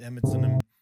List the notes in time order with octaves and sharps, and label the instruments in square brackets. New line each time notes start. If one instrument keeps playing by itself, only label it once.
[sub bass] G#2 [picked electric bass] C3